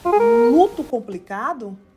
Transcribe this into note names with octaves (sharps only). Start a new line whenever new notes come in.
F4
G#4
A#4